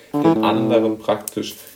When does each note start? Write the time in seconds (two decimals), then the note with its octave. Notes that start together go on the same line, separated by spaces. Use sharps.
0.13 D3
0.24 E3
0.35 A2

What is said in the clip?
den anderen praktisch